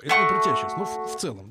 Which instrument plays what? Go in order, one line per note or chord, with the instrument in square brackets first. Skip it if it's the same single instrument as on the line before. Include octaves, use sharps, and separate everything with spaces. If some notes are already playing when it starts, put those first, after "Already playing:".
[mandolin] A3 F#4 C#6